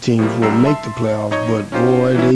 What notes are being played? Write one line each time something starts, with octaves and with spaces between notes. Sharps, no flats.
A2 F3 G3 A#3
C#2 F#2 G3 A#5 E6 C7
E5 A5 C6 E6
F2 D#4 C#5 D#5 C#6 G#6
C#4 D#4 F4 G4 C5
E3 F#3 C#4 E4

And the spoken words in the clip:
teams will make the playoffs, but boy, they